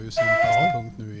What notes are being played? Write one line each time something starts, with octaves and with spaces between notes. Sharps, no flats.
E5
F5